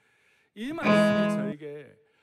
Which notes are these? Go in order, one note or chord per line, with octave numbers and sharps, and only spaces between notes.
E3 G#3